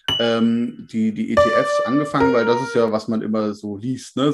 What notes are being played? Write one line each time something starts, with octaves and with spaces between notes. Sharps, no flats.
F#7
D5
A#4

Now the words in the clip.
ähm, die, die ETFs angefangen, weil das ist ja, was man immer so liest, ne?